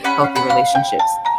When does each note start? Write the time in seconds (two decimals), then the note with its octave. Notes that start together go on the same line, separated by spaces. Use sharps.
0.04 C#4 F#5 B5
0.36 F#5 B5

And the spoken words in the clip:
healthy relationships.